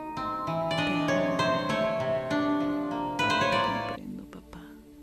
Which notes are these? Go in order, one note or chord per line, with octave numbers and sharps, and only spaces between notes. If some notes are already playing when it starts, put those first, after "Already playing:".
Already playing: D#4
C4
E3
D5
D4 D#5
C3 C#5
C3 C5
A3 C#5
C3
D4
F3
A#3
A2 B4
C5
C#5
A#3 D5